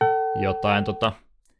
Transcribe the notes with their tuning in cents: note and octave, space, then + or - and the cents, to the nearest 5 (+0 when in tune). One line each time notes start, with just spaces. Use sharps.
A4 +20 F#5 +45